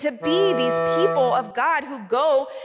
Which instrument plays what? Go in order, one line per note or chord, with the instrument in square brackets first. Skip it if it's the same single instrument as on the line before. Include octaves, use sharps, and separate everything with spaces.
[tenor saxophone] E3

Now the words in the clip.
to be these people of God who go